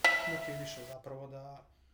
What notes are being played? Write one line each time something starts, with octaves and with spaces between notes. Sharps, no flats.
E5